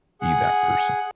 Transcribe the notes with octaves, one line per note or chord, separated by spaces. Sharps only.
G#4 F#5